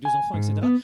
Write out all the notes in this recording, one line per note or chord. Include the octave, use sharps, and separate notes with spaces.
G#5
G#2
B3